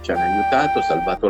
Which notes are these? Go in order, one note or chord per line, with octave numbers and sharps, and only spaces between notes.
G5